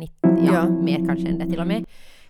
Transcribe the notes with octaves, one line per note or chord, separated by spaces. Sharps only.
F3 F#3 C4 E4